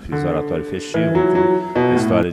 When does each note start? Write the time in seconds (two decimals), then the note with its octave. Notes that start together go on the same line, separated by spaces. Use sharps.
0.12 D3
0.94 E3
1.15 F#3
1.35 F#3
1.76 B2
1.96 A2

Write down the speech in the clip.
fiz oratório festivo, então a história